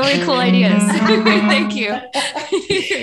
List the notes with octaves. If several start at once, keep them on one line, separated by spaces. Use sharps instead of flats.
F3
F#3
G#3
A3
G#3